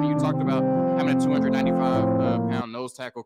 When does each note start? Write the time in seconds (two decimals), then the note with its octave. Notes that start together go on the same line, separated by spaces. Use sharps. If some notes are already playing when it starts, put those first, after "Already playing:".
Already playing: D#3 D4
0.16 C3
0.31 C4
0.45 G3
0.74 F3
1.04 C3
1.34 A3
1.64 F3
1.94 A2
2.24 A#3